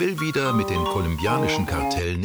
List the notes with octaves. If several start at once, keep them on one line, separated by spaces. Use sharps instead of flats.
C#6 F6
F6
G3 C6 D#6
C6
A#5 C#6
A#5
D#3 G#5 C6
G5 A#5
C#3
F5 G#5